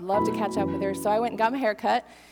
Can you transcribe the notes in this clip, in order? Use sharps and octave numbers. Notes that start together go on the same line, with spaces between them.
B2 F#3 A3 E4 B5
F#2 E3 C#4 E4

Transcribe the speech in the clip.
love to catch up with her. So I went and got my haircut.